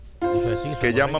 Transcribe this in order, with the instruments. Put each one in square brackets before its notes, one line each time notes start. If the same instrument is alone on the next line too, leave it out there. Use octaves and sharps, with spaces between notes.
[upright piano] F4 C5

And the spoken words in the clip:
Eso es eso Que correcto.